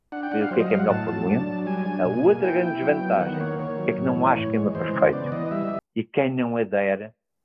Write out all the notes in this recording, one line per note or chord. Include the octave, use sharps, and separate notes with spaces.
D4 F#5
G5
D4 F#5
F5
F#3 C5
D#5
F#3 F5
F#5
A2 A5
F#3
D4
F#3
G3 G#5
D4
B2
A#3
E4 G5
E4
F#3
B3
D#3 F#5
A#3 C#5
D#3 C#5
F#3
A2
E3
A2
G#3
E3 C5
C#3
B3 D5
E3 D#5
G3 E5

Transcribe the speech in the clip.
ver o que é que é melhor para o doente. A outra grande desvantagem é que não há esquema perfeito, e quem não adere